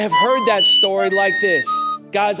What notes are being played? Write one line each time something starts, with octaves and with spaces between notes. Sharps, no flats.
B5
C6
F#7
F5
A#6
D#6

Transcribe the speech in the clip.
have heard that story like this Guys,